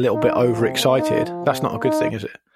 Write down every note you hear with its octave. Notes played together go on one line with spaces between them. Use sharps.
D#4
F3
C3
A#3
D#4
F3
C3
A#3
D#4